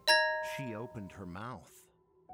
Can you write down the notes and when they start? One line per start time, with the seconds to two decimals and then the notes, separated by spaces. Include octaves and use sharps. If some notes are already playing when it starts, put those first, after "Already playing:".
0.08 D#5 A#5 G#6 A#6